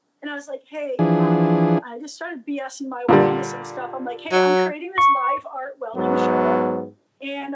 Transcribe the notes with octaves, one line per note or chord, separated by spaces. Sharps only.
E3 F3 D4 G#4
A#2 D3 G3
F#3
C#6
G#2 F#3 B3